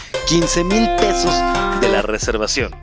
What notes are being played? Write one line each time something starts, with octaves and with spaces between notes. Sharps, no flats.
C5
C5
F4
C4
F4
G3
G3